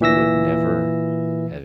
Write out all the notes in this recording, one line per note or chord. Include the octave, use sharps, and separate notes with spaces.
A#2 E3 E5 E6 A#6